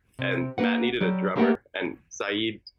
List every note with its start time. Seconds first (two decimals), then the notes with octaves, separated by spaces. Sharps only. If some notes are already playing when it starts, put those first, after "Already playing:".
0.19 C3
0.58 A#3 B4 F#5
1.01 F#3 G3
1.36 A3 A#3 G4 A#4 E5 F#5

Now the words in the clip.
and Matt needed a drummer, and Saeed